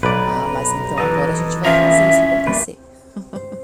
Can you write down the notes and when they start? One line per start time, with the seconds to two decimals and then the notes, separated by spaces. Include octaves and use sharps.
0.03 B1 B4 D5 A#5
0.98 E3 A4 B4 D#5
1.65 F3 C#4 E5 A#5
2.47 G3 A#3 B4